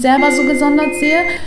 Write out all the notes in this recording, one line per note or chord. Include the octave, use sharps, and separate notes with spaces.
F4 C5 C7
D#7
C7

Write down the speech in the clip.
selber so gesondert sehen,